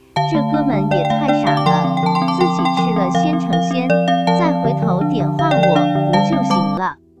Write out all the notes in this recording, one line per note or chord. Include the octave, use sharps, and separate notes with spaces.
D3 F5 A5
A3
D4
D3
D3 D5 G5
G5
A3 F5
D4 D5 G5
D3 F5 A5
D6
F3 G5 C6
C4
G5
F3 A5
G5 C6
C4
A5 D6
F3 G5 C6
C4
G5 C6
F3 G5 C6
C4
F3 F5
C4
F3 F5
C4
F3 D5
C4 F5
F3 F5 A5
C4
D3
F3
D4
D3
D3 F5
D5 G5
F3
D5 G5
D4 F5
D3
G3 F5 A5
C4
G3 A5 D6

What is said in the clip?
这哥们也太傻了，自己吃了先成仙，再回头点化我不就行了？